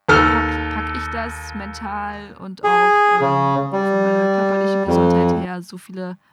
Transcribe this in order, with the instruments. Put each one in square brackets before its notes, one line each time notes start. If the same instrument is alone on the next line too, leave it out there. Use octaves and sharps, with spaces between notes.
[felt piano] D#2 A4 F6
[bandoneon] G#4
C#3
G3
F2